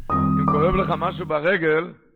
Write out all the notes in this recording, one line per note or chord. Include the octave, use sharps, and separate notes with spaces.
F2 D#3 G3 C4 D#6
D6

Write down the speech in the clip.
אם כואב לך משהו ברגל,